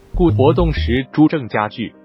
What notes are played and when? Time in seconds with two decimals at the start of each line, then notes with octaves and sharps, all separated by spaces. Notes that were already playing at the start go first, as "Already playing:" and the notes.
0.14 E1
0.29 G#2
0.47 B2
0.60 A1
0.77 D#2